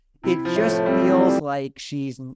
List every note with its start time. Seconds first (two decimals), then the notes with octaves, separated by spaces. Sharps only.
0.23 C3 E4
0.45 F3
0.55 A2
0.66 A3
0.86 G3 C4
1.07 E3
1.19 G3